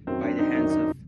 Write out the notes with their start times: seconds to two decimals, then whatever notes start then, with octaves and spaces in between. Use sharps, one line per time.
0.07 F#2 D#3 F#3 C4
0.23 D4
0.39 D#4
0.54 F#2 D#3 F#3 D#4
0.70 D#4